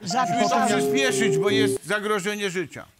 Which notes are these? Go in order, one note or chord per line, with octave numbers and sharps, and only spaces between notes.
F5
F3 C4 F5
C#3 G#3 C4 G#4
C#3 G#3 C4 G4
A#2 G#3 C#4